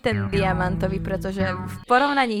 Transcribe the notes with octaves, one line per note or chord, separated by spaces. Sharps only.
G#2
G#1 C#2 A2 E3
G2 C#3 F#3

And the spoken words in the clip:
ten diamantový, pretože v porovnaní